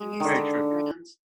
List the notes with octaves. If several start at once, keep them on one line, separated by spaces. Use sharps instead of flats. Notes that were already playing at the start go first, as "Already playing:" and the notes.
Already playing: G#3
D3 D#3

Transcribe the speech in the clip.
very true. Around.